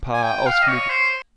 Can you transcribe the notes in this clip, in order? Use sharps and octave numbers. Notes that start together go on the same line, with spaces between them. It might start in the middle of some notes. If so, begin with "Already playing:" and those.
G#5
G5
F5
D#5
C#5
C5